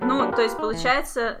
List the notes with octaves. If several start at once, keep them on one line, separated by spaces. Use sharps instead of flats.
F#3 A4 B4
F#3 A#3 D4 G4 B4
F4 G4 A#4 B4
D#4
E3